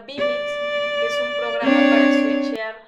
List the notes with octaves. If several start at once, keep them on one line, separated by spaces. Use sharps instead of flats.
D5
C4 D4 C#5